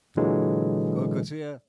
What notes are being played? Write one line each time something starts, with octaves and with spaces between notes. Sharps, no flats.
A#2 D3 E3 F#3 G#3